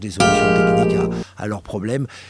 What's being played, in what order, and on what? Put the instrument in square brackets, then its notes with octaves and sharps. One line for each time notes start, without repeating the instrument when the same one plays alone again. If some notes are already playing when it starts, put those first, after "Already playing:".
[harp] A#1 A3 C5 [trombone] G#3 [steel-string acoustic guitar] G4 [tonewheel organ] F5